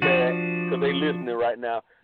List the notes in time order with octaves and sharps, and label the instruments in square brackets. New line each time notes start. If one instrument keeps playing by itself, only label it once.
[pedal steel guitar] F3 D4 F#4